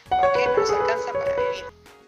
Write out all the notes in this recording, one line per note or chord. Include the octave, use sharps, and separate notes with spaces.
F#5
C#5
B4
B4
A4
G#4
B4
C#5
C#5
B4